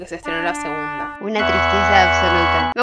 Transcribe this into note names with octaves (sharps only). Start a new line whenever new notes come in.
D4
E2 E5 C#6 F#6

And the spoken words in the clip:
que se estrenó la segunda. Una tristeza absoluta. Me